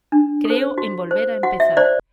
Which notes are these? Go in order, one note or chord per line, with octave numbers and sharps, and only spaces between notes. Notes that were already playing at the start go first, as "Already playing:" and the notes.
D4
A4 C5
F#4
C5
F#4 F#5
E5
C5 D5